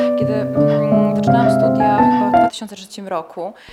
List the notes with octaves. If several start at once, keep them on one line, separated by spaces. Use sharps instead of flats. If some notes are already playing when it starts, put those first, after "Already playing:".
Already playing: B3 D5
C3
D3 D5
G#3 E5
C3 F5
E5
C4 E5
G#5
B3 A5
E4 F5